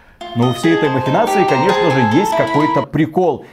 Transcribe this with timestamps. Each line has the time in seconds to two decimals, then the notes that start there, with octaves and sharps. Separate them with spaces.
0.21 F4
0.42 D#5
0.63 G#4 A5
0.85 C5
1.06 D#4
1.27 G4
1.48 C5 A#5
1.69 G#4 A5
1.90 A4 G#5
2.11 A4 A#5
2.32 E4 B5
2.47 B5
2.54 A#4
2.60 B5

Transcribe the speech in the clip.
Но у всей этой махинации, конечно же, есть какой-то прикол.